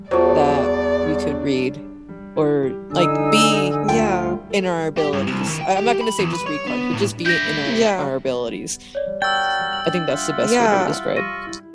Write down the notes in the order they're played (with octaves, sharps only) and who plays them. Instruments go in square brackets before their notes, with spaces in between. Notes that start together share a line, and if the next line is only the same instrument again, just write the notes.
[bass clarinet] E2 [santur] F#3 A3 [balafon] F4 C5 [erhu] D5
[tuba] D3 [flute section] D#4 G#5 E6
[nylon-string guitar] D2 F4 G5
[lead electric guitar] G4
G2
C2
D#3
G5
G4
B5
E2
B4
C#5
B3
A2
[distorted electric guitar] E4 G4 [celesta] G6 A#6
[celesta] C#5 D5
[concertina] F#4 A#4 [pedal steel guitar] G5 [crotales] E6 A6
[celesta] F#7
[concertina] F4 E5 F#5
[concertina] F4 C#6 [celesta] A#6 D#7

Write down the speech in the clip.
that we could read or like be Yeah. in our abilities. I'm not gonna say just read cards, but just be in our Yeah. our abilities. I think that's the best way to describe.